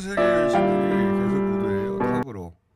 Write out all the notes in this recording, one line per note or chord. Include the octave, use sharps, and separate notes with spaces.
A#2 D5 E5
G3 F5 G5
G3
G3
G3
B2